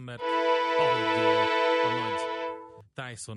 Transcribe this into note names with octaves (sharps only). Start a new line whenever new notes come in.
E4 A4 B4